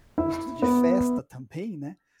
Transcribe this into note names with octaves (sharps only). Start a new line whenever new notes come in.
E4 E5
B3